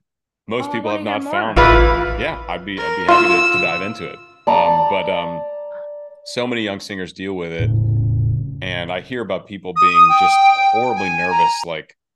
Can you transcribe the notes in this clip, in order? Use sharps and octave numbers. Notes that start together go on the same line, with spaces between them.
A1 E3 F4 B4
A#4
F4 E6
D5 A5 A#5
E1 A2 C#3 C#4
D#6
G5
G#5
A#5